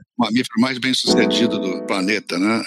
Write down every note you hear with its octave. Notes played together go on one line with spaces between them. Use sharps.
F#3 G#3 A3 B3 D#4 F#4